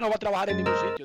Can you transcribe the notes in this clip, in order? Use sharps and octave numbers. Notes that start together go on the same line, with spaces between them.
F#2 G#3 A6
A#4 C5 D#5 E6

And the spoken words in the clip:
no va a trabajar en ningún sitio,